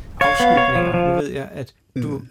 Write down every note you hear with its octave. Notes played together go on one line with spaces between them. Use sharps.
C#5 F5
B3
C#5
F3
F3